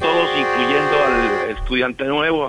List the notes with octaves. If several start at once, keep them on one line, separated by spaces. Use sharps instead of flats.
F#4 G#4 C5 D5 G5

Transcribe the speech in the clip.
todos, incluyendo al estudiante nuevo,